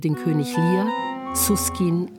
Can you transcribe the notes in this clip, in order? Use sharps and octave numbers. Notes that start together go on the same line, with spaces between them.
B3 F#4
B4 A5
C4 A#5
E2 C#6